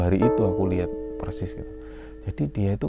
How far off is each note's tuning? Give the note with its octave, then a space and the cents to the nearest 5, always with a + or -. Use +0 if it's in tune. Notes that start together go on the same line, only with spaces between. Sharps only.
D#4 +0 A4 +0 C#5 +0